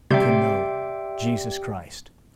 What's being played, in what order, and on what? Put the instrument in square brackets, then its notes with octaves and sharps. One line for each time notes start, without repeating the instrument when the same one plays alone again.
[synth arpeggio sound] C3 G3 G6 [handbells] G4 G5 [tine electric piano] D5 E5 C6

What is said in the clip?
can know Jesus Christ.